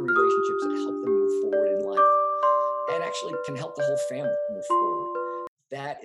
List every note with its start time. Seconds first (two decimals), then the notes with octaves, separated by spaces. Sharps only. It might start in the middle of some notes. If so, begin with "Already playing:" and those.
Already playing: F4
0.08 F6
0.16 G4 D#6
0.62 D4
1.07 G4
1.53 D5
1.97 D5 D6
2.43 D5 C6
2.88 B4
3.33 B4
3.80 D5
4.24 D5
4.70 F4 C6
5.15 B4